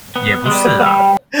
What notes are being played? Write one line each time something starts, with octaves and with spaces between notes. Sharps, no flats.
B3
G#3
G3
G3